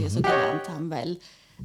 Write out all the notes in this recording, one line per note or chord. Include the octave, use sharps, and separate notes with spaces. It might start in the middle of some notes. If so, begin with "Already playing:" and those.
G4 C#5 D#5 F#5